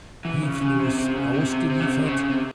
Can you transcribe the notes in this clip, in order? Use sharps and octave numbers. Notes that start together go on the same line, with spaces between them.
E3
C#3
C#3
C3
C3
C#3
C3
C3
C3
C#3
C3
C#3
C#3
C3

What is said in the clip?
hilflos ausgeliefert.